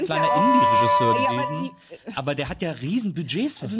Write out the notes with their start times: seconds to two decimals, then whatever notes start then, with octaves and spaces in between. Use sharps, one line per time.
0.13 D5 B5